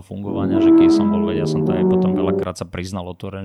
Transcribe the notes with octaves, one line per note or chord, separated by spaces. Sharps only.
F#1
E4
G#3
D#2
F#3
G2